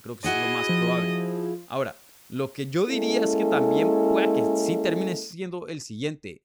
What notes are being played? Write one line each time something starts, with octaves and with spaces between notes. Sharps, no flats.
E4 F#4 G#4 D#5
F3
G#3 A#3 C#4 E4 A4